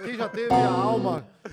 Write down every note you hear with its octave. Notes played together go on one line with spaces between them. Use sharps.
C5 B5
F2 B2 F5 F#5 A#5